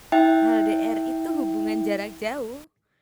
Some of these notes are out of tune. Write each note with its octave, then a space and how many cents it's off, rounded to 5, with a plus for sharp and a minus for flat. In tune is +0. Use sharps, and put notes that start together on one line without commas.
E4 -30 E5 +0 G5 +0